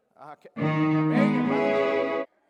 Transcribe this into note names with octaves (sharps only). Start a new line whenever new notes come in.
D#3 D#4
G#3 B3 D#4
C#4 E4 G#4 B4 C#5